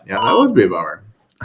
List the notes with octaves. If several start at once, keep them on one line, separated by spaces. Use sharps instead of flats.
A#5 B5 C#6